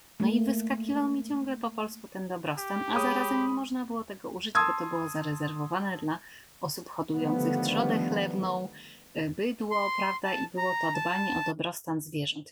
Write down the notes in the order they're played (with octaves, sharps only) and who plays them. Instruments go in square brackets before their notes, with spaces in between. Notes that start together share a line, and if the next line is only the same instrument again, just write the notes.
[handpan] A3 A#3
[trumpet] G4
[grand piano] G#3 C#5 D#6 [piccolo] B5
[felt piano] A5 C6 D#6 E6 G#6
[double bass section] D3 D#3 F3 G3 A3 B3
[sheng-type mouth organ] C6
A5
A#5
A5